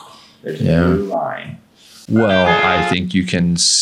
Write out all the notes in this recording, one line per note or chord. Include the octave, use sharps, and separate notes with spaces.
F5 F#5
G4
F4 G#4 A4
F5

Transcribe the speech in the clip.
there's a Yeah. new line. Well, I think you can